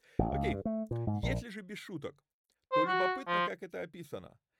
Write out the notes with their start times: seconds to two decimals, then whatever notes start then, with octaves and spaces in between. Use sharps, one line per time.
0.19 A1
0.32 C#2
0.52 G2
0.65 A3
0.91 A#2
1.07 G#2
1.23 A#1
2.72 C5
2.87 F#4
3.27 F3